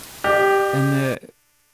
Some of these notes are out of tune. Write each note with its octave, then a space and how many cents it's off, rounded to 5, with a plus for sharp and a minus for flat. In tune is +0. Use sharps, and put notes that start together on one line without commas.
G4 +0 D5 +45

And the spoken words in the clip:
en eh,